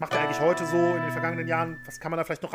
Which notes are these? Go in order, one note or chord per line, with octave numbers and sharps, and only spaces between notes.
B2 E4 A4 D5 F#5 A6